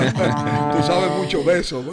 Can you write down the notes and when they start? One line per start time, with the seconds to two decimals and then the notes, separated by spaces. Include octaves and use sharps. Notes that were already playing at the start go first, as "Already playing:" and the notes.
Already playing: A3
0.16 D3 A3
0.47 C#3
0.76 C#3
1.07 F#4
1.37 B3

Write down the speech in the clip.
Tú sabes mucho de eso.